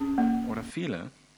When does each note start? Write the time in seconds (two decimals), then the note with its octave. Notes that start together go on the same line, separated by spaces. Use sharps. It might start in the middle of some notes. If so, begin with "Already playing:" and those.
Already playing: C#4 G#4
0.18 A#3